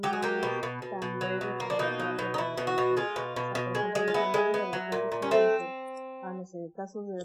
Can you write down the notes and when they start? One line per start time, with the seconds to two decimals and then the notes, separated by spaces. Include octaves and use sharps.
0.03 F#3 G4
0.13 G#4
0.23 A#3 G4
0.43 B2
0.63 B2
0.82 B2
1.02 B2
1.21 F#3
1.41 B2
1.60 A#3
1.70 D4
1.79 B2 D#4
2.00 F#3
2.19 B2
2.34 D#4
2.38 B2 E4
2.57 B2
2.67 F#4
2.78 B2
2.97 G#3 F4
3.16 B2
3.36 B2
3.55 B2
3.75 G#3
3.95 G#3
4.08 F4
4.14 B3 E4
4.34 G#3
4.54 B3
4.73 F#3
4.92 A#2
5.12 A#2
5.22 C#4
5.31 A3 C4